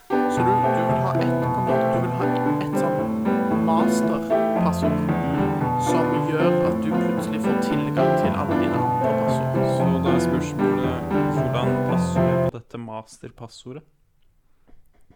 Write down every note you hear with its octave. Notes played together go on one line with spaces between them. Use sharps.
B3 D4 G4
B2
A3 C4 G4
C3
E3 B3
B2
A3 C4 E4 G4
B2
B3 D4 G4
D3
G3 C4
A2
G3 B3
A2
E3 B3 F4
E3
A3 E4 G4
F2
D3 A3 E4
E2
D3 G3
B2
B3 D4 F4
D3
F3 C4 F4
A2
F3 B3 F4
A2
G3 B3
D3
F3 C4 E4 G4
G2
E3 B3 D4 F4
B2
A3 C4
C3
E3 G3 C4
F2
E3 B3 F4
D3
G3 D4 G4
E2
D3 G3
C3
G3 B3
F2
C3 F3 C4 E4